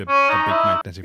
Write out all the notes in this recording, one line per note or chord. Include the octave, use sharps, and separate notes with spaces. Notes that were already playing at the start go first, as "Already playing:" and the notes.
C#4
D#4
E4